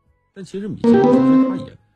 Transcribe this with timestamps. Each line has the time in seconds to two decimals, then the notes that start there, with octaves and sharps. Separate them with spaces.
0.84 A#3
0.94 G4
1.04 B3
1.14 C4